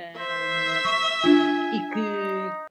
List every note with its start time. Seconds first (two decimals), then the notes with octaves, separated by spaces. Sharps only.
0.19 C5 E5
0.85 C#6
1.24 D4 F4 G#5
1.91 D#4